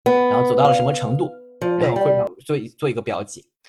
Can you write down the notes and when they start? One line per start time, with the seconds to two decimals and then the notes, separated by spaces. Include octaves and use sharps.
0.06 B3
0.65 F5
1.61 F3
1.96 G3